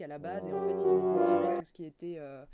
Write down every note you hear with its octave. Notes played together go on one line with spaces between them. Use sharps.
F#2
G4
F#2 F#4
G2 F4